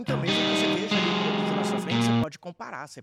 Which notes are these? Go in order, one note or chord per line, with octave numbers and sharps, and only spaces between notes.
C#2
G3 D#4
F#3 G#3
A#2